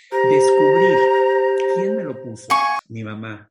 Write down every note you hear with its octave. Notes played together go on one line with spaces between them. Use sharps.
G4 C5 A#5
F5 G#5 C#6